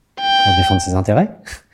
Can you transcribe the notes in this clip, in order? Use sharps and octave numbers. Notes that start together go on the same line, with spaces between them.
G5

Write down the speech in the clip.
pour défendre ses intérêts,